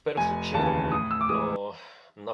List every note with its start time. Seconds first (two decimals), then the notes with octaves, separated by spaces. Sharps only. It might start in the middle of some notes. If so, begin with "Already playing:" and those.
0.17 F1 G#5
0.54 D#2 C#3 E3 A5
0.92 A2 D#6
1.11 E6
1.21 D6
1.29 E3 G#3 D#6